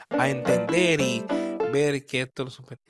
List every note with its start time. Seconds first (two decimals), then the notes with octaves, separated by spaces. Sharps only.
0.11 A#3 B3 D4
0.45 F3 F#3 F#4 B4 D5
0.67 A3 E4
0.99 G3 A3 C5
1.29 G3 B3 D4 E4
1.60 F4 A4